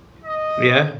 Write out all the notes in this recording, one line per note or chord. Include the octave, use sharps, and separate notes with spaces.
D#5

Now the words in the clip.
Yeah.